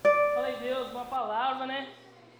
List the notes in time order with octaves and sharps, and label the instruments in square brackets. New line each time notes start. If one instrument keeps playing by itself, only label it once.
[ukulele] D5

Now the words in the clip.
Falei, Deus, uma palavra, né?